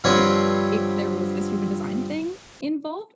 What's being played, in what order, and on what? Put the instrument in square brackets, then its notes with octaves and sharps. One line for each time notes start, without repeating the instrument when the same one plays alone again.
[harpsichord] G2 D3 F3 C4 B4 C#5